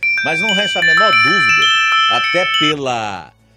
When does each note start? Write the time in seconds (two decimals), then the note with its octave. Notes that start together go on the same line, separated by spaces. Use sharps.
0.03 D7
0.18 G6
0.49 F#7
0.82 A6
0.97 E6
1.13 D7
1.28 A6
1.49 E7
1.62 G7
1.92 E6
2.24 C#7
2.54 F#7